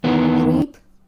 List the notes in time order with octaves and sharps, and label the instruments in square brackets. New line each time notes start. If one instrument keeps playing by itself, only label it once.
[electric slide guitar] E2 D#3 B3